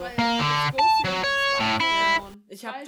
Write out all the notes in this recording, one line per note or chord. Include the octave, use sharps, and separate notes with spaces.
A#3
D3
A5
F#3
C#5
A2
E4